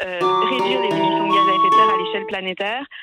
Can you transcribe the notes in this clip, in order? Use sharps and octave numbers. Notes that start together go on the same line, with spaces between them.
F#3 D6
G3 A#5
E3
C#6
A4